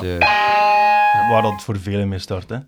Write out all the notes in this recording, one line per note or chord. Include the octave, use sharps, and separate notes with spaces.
G#5 C6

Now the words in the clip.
Ja. Ja. Waar dat voor velen mee start, hè?